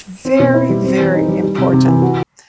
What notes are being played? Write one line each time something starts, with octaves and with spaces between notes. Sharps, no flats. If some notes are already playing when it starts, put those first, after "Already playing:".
C4
B2
E4
G3
C4
E3
D#4
G3
G3
C3
C3
E3
F#4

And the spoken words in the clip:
very, very important.